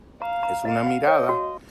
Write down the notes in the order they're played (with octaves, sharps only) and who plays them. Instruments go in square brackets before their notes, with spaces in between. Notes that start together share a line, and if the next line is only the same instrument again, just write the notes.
[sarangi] F5 [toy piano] A#5
[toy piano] A#5
[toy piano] D#5 [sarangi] F5
[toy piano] F#5
[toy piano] C#5 [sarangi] D#5
[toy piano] F#4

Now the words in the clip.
es una mirada